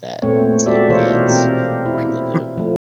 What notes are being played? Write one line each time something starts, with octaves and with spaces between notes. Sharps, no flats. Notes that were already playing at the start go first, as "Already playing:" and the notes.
A#2 A3 B3 C4 C#5
G#3 F#4 G4 A4 D5 E5
B2 E3 F4 A#4 C5 C#5
C4 G4 A#4
E4
F3 A3